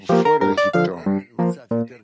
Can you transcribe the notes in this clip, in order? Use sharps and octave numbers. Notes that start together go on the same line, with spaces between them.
F3 A#3 G4
A#4
G2 A#4
D5
D3 F3 F5
G2
F3 A#3
A#2